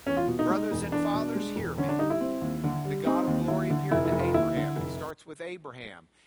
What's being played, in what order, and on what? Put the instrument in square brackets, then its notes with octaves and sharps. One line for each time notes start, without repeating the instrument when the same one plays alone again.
[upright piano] E2 [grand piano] C#4
[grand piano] F4
[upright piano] B2
[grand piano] D#4
[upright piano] G#3
E1
[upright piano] E2 [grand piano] D4
[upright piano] B2
G#3
E1
[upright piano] D3 [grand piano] C#4
[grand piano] D4
[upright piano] G3 [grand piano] D#4
[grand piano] E4
[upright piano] C4
D#2
D3
G3
[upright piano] C4 [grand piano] D#4
[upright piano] D#2
[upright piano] D#2 [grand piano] E4
[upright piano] D3
[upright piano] F1 [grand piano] E4
[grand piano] E4
[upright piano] F1
[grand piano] F4
[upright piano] D#2 [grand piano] E4
[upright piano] D3
F1